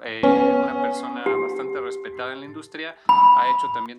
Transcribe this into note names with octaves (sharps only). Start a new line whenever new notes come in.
B3 C#4
G4
B5